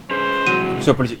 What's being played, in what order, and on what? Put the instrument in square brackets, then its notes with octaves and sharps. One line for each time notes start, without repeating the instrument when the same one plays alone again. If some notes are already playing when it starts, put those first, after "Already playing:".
[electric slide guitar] C#4 G#4 B4 [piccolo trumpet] C5
[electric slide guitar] C3 E3 G#3 [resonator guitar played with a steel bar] F#3 [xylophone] D#7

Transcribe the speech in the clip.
все полетит.